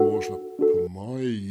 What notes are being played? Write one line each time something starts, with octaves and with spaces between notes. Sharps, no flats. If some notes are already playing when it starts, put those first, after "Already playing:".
Already playing: D4 F#4 A4 F#5
D4 F#4 A4